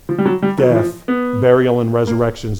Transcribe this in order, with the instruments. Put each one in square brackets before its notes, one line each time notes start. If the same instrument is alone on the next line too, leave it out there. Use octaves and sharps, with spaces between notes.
[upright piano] F3
G3
F#3
G3
F#3
E3
F3
B3
A#3